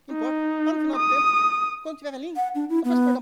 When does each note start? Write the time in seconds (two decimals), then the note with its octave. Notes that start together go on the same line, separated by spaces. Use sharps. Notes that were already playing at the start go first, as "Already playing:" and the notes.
0.12 D#4
0.96 D#6
2.36 F#5
2.55 D4
2.69 E4
2.84 B3